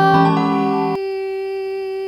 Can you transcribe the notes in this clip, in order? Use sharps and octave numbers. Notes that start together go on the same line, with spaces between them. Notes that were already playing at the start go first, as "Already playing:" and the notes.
Already playing: E3 G#3 C#4 C#6 D6
E3 G#3 C#4 B5
A5
F#5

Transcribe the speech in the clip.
mí,